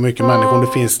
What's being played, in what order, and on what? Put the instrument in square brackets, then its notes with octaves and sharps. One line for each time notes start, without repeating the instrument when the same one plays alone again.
[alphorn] C4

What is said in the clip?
mycket människor. Det finns